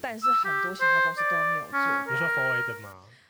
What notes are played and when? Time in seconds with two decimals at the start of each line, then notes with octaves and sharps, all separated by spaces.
0.24 E6
0.45 G4
0.81 C5
1.18 D5
1.73 C#4
2.08 A#4